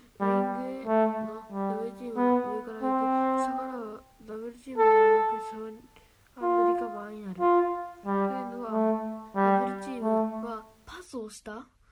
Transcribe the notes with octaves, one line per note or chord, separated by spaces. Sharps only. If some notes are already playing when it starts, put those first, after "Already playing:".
G3
A3
G3
B3
C4
A4
F4
F4
G3
A3
G3
A3